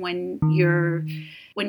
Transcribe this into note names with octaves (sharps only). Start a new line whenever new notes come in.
D#3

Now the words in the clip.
when you're when